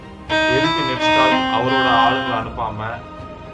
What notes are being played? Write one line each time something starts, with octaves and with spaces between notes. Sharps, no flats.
D#4
E4
D#4
C4
C4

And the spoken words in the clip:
எதுக்கு நெட் ஸ்டார்க் அவரோட ஆளுங்களை அனுப்பாம